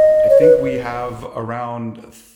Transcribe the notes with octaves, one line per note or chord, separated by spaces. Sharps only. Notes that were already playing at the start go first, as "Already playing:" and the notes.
Already playing: D#5
C#5
B4